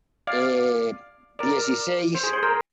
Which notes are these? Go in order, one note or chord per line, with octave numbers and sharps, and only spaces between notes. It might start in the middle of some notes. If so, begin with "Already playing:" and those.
D5 F5
A#4 D5
C5
G#4
C5
A#4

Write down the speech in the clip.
16